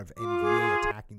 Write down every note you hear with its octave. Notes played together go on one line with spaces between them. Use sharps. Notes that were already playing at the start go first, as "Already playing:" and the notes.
F4 D6
G#4 D6
F4 C6